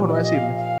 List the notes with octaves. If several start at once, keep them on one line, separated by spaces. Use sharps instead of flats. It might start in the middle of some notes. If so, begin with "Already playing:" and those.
Already playing: A#2 F3 C4 D#4 G4
D5
D#5
D#5
F5
F5